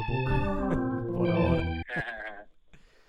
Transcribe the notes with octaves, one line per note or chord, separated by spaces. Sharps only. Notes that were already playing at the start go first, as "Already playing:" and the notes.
Already playing: A5
C3
D4
G3
C4
A#2
A#2
F3
E3 G5
A5
E2 G5
E2